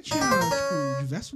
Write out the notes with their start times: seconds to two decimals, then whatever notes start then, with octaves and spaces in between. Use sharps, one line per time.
0.11 D#4
0.21 G4
0.31 C5
0.41 A#4
0.51 C#4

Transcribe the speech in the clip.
tinha, tipo, diversos